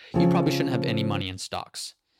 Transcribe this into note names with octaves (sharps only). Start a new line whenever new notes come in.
C#3 F3 G#3 C4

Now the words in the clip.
you probably shouldn't have any money in stocks.